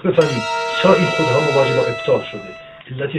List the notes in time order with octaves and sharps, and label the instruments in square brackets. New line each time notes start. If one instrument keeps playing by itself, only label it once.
[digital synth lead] A#4 [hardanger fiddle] E5